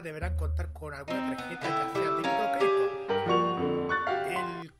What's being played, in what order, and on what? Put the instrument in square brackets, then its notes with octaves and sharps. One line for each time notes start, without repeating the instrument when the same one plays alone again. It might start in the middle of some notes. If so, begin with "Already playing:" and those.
[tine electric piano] D#2
[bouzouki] C4 D#4
B3
D3 A3 E4 G5
G3 A3 D4 E4
C#4 A#4 F5
D4 G4 G#4
[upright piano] G2 G4 A#4 F#7
F3 A#3 F#4 D5 C#6 F7
F2 D3
C#6 F#6 A6
F#4 G4 F5
C6